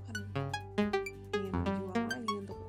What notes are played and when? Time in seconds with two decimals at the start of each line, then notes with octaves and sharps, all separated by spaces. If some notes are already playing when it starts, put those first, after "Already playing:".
0.15 F#6
0.35 C#3
0.54 G#5
0.78 G#3
0.93 G4
1.06 D7
1.33 G#4
1.54 F2
1.66 G3
1.95 A#3
2.11 G6
2.28 C#6